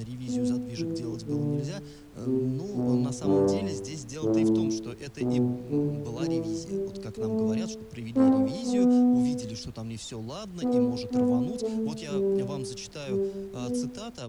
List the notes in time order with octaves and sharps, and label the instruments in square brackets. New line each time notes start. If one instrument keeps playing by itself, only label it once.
[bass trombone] B3
E3
D3
C3
B2
G2
A2
B2
D3
E3
G3
A3
C4
B3
B3
B3
A3
G3
G3
B3